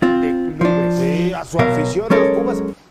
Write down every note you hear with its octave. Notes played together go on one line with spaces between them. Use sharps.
C4 F4
F3 D4
B1 B2 F#3 A#4 F5
F#3 G#3 C#4 A4 A#4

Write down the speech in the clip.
de clubes. Sí, a su afición, a los Pumas.